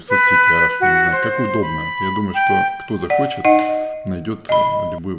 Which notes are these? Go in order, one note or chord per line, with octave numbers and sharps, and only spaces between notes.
B4
F#4
C5
B5
G5
D5 F#5
D#4 D#5 F#5
D#5 B5